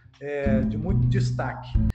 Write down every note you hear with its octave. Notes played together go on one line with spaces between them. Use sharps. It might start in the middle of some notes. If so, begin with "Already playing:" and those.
A2
B2
A2